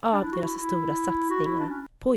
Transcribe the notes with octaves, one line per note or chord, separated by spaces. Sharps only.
D4
E4
F#4
E4
E4
F#4
E4
D4
C#4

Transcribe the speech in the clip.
av, deras stora satsningar på